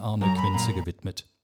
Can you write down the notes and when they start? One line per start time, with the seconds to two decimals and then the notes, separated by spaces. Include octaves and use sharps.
0.21 F#2 A#5
0.37 B5
0.53 A#2 A#5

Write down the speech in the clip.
Arne Quinze gewidmet.